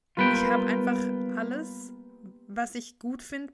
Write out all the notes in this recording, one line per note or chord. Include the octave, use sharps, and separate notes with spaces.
G3 A#3 B3 F4 B4 G5